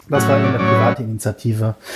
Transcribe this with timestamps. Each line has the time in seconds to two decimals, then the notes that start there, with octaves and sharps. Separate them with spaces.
0.15 A2 F#3 C#4 F#5
0.29 E5
0.44 D5
0.59 A2 F#3 C#4 D5
0.68 C#5
0.76 B4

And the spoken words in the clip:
Das war eben eine private Initiative.